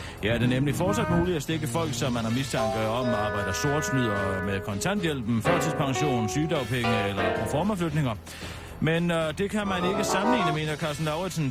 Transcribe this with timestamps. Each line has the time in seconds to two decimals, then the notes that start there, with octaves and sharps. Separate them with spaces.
0.30 E1 A2 D#3
0.42 C3 D#3 G#3 C#4
0.67 A#2 F#3 A#3
0.85 D1 G#2 E3 D#4
1.10 F1 A#1 F#2 B2 E3 F3
1.50 A#2
2.57 G4 E5 G5 C6
3.02 B3 G#4 D#5
5.45 G#1 D2 C#3 B3 C4 G4
5.95 F#4
6.84 G4 B4 F5
7.17 F3 A3 A#3 C4 D#4 F4
9.65 G2 F#3 D6
9.80 B2 D3 F3 D#6
9.93 F2 C#3 E5
10.08 G3 D#4 F#4 G4 A4
10.23 F#3 D#4 G4 B4
10.39 F4 F5 C#6